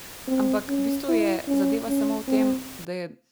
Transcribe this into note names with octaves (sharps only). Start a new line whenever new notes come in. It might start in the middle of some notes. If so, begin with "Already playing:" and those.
C4
C#4
E4
C#4
C#4
C4